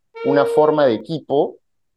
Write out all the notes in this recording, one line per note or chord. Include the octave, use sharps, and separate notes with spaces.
A#4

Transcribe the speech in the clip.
una forma de equipo